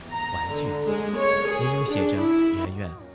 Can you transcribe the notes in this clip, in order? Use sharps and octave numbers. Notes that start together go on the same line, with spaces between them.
A#5
D3
G#3
C#5
G#4
D4
E4